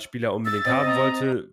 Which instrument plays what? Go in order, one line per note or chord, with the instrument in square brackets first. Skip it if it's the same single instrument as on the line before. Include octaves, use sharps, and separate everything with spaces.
[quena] E6 [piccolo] A6
[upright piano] C4 [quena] D#5
[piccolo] A#5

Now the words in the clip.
Spieler unbedingt haben wollte,